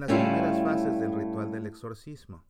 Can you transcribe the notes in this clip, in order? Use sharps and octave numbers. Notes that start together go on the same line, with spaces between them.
A2 G3 A3 C#4 E4 F4